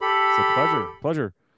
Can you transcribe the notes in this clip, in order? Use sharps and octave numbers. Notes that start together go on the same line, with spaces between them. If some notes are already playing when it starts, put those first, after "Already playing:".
G4 A4 B5